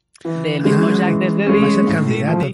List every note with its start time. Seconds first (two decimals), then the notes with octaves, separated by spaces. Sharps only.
0.25 E3
0.65 G#3 C#4
1.05 E3
1.46 G#3 C#4
1.87 A2
2.27 F3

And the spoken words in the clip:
del mismo Ah, Jack desde Va a ser candidato Sydney.